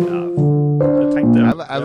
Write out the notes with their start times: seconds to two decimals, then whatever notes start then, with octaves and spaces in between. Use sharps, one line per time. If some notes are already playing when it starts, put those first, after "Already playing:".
Already playing: F3
0.37 D3
0.80 D4 C5
1.23 A#2